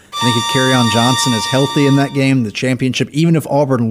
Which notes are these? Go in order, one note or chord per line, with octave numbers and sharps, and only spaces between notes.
A#5 D6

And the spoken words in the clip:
I think if Kerryon Johnson is healthy in that game, the championship, even if Auburn